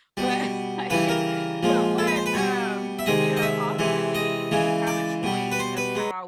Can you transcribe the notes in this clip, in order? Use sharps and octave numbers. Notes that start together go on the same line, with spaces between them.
B2 G3
C#3 E3 G3 B4
A#4
A#2 F3 G#3
A4
B4
C5
B4
B2 G3 C#5
E5
C3 D#3 G#3 D#5
D#5
E5
C3 E3 G#3
D#5
C#3 E3 G#3
D5
B2 G3
B4
C5
B4
G#3